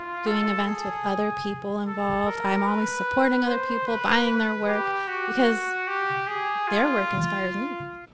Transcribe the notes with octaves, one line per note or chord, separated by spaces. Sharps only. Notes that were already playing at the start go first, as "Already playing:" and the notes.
Already playing: F4
A4
G#4
A4
A#4
B4
C5
B4
B4
G4
F#4
G4
G#4
F4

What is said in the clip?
doing events with other people involved. I'm always supporting other people, buying their work because their work inspires me.